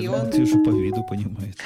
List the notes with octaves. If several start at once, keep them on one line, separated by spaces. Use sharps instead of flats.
C#5
D#4
D#4
F#4
F#5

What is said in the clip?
я он... думал, Ксюша по виду понимает.